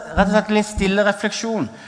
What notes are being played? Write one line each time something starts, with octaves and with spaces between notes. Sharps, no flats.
F#3
F3